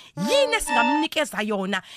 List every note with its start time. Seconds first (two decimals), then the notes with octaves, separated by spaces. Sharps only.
0.17 D4
0.67 D4 A5 A#5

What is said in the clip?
yini esingamnikeza yona?